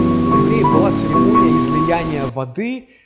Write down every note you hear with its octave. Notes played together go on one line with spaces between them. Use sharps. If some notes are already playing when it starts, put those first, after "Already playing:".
Already playing: F#2 E3 G3 B3 C#6
D3 G3 B3 E4 C#6
B5
A2 F#3 C#4 E4 C#6
B2 G3 B3 E4 C#6
C#6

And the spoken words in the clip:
у евреев была церемония излияния воды–